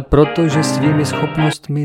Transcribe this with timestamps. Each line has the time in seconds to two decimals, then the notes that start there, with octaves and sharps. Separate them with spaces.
0.23 A#3 G#4 D5
0.51 G#2 C3 D4
0.83 G2 C3 D#3 C4 A#5
1.13 A#4 E5
1.38 A#3 E4 A#4 G5 G#5 A#5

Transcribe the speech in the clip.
proto, že svými schopnostmi